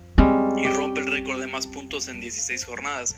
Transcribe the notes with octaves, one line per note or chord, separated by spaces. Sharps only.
G3 G#3 C4 C#4
G4 G5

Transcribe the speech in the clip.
Y rompe el récord de más puntos en 16 jornadas.